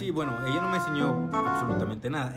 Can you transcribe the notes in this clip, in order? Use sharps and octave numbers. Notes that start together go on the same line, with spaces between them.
F4
E3 B3
A3 C#4 A4 C#6
F4 F#4
A1 G2 F#3 D4